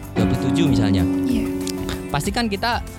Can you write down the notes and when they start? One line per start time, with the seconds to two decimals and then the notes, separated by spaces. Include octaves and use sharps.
0.16 F#2 C#3 E3 F#3 C#4 D4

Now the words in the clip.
27 misalnya. Iya. Pasti kan kita